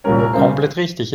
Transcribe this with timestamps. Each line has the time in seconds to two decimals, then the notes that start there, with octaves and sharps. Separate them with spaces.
0.04 C2 A#2 G3 C#4 A#4
0.19 A#4
0.33 C#2 C#3 G3 C5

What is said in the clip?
komplett richtig.